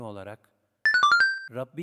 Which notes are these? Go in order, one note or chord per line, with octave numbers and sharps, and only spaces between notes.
A6
F#6
D6
F6
G6